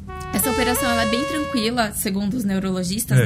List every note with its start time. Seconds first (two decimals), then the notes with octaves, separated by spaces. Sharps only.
0.08 F#4
0.43 A4
0.76 C#5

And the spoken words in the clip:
Essa operação ela é bem tranquila, segundo os neurologistas, É.